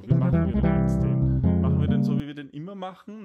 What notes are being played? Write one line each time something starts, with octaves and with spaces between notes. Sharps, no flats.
C3 E3
F3
E2 E3 G3
G3
C2 G#3
E3 G3
C3
C3
C2
F2 F3 G#3
C#3
C#3 G3 A#3